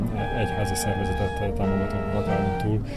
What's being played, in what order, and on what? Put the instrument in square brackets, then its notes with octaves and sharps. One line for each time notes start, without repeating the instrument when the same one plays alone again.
[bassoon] A#3 [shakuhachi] G5 [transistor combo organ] G#5
[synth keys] G3 [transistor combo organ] G#3 E5 [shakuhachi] A#4
[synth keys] F3 [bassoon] A#4 [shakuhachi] G5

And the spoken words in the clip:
egyházi szervezetet támogatunk határon túl,